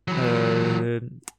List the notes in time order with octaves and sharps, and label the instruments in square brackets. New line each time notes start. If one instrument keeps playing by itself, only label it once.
[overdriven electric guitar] E3 F#3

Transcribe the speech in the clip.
euh,